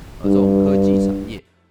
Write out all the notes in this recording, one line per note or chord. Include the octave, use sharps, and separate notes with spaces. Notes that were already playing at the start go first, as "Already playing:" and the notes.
G2